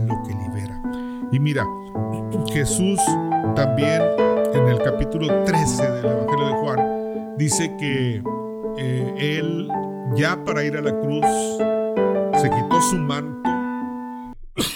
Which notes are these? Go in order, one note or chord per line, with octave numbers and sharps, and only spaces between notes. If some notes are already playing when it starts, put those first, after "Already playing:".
Already playing: A2
B3 A5
B3
B3
B3
G3 B5
A2
A3
A3
G5
E3 A5
G5
A2
E5
A3 E5
D5
A3 B4
D5
A3 B4
D5
A3
G3 D5
A5
B2
D5
A3 D5
B5
A3
A5
A3 G5
A3
G3 A5
B2
A3 B5
A3
G3
D3
G5
G3 A5
D3
A3
A3
A3 G5
A3 E5
G3 B4
D5
D3 G5
A5
B3 B5
B3
B3 A5
B3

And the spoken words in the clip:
lo que libera. Y mira, Jesús también en el capítulo 13 del Evangelio de Juan dice que eh, él ya para ir a la cruz se quitó su manto